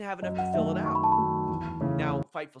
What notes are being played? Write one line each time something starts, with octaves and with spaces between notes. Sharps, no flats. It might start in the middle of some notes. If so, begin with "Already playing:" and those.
F#2 D#5
F#5
D#3 F#3 A3 E5
F#2 C#6
B5
A5
B5
D#3 F#3 A3
E2
C#3 E3 A3 C#4